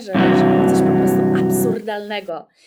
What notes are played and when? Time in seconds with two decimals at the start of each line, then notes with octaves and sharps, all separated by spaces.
0.15 G2 C3 E3 F#3